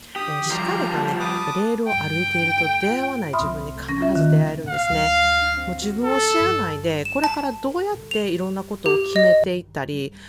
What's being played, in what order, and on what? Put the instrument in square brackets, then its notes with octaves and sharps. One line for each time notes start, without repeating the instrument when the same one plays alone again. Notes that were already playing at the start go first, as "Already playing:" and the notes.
[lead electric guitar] G4 [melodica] D#6
[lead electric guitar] F3 G3 [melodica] G4 A#5 C6
[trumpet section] A5
[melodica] B4 D6 D#6
[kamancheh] G5
[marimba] E5 B5 C6 D#6 F6
C#4 A#6
F4 E5
D#3
[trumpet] F5
A4
[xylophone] E7
A5
F7
G4
D#5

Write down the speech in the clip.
えー、敷かれたね。レールを歩いていると出会わない自分に必ず出会えるんですね。もう自分を知らないでこれからどうやっていろんなことを決めていったり